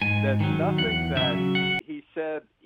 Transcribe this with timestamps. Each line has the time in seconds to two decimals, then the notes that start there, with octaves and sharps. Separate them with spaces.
0.01 G#2 G#5
0.40 D#3 F#3
0.78 E2 F#5
1.16 C#3 F#3 E5
1.55 F#5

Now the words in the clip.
there's nothing that he said